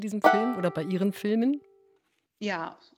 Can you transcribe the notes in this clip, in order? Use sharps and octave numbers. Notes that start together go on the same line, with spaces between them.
G4 A4 E5 F#5